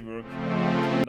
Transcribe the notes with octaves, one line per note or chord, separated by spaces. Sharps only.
C#3 F3 A3 C4